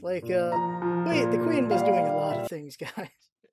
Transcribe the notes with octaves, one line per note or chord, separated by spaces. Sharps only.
A#2
F3 A#5
F3
A#2
A#2
G3 F5
G3
A#2 E5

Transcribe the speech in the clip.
Like uh, queen, the queen was doing a lot of things, guys.